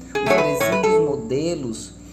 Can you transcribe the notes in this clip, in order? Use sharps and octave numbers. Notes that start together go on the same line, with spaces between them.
G#4
F#3 A3 C#5
B4
A2 C#5
B4
A4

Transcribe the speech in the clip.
Os presídios modelos,